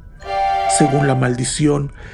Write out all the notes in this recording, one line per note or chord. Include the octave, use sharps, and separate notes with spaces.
G4 D5 F5 G5